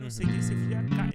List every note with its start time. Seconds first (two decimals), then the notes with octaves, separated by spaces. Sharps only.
0.23 G2 A#2 F3
0.91 C#3 F#3 A3